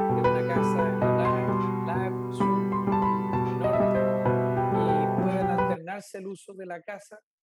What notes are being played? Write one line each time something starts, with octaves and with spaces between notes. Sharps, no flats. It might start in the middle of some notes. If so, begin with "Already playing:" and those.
Already playing: G3 G4 A4
B2
B4
G3 A4
B4
B2 D#5
C6
G3
B2
G3 B5
C6
G3
A5
B5
B2 A5
D#5
E5
G3 D#5
C5
B2 B4
G4
G3 A4
G4
F#3 G4
G4
B4